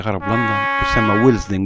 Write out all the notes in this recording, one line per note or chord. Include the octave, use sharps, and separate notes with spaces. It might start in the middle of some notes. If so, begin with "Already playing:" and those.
C#4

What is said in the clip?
غرب لندن تسمى ويلزدن